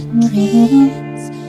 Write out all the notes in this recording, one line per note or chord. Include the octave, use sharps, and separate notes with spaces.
A#3
G#3
A#3
C#4